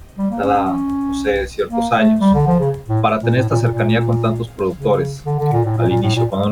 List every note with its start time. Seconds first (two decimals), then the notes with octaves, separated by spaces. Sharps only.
0.18 G3
0.31 A#3
0.43 C#4
0.56 C#4
1.70 A#3
1.95 A3
2.21 G3
2.34 D3
2.47 F3
2.60 C#3
2.89 A2
3.23 A#2
3.35 A2
3.49 A#2
3.62 A#2
3.73 A#2
4.76 C#3
5.26 D3
5.39 D3
5.52 A#2
5.65 A2
5.78 A#2
5.89 A#2
6.02 A2
6.15 A#2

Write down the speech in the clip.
cada, no sé, ciertos años, para tener esta cercanía con tantos productores al inicio, cuando